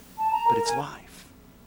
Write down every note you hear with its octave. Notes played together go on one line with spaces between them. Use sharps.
A5
A#5
A#4
G#5